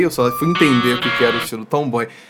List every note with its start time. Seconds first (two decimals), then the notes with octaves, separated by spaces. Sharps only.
0.19 D6
0.56 F#3
1.02 E3 A#3 C#5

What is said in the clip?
Eu só fui entender o que, que era o estilo tomboy.